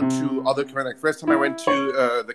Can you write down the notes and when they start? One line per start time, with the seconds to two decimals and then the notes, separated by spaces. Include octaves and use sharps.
0.01 C3
1.27 E4
1.67 C#5